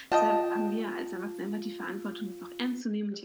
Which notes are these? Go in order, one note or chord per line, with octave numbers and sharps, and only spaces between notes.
F4 D#5 G5 A5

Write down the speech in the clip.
Deshalb haben wir als Erwachsene einfach die Verantwortung, das auch ernst zu nehmen und nicht